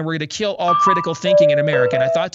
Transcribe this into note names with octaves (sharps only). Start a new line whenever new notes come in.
D6
B5
D5
B4
E5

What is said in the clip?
we're going to kill all critical thinking in America. And I thought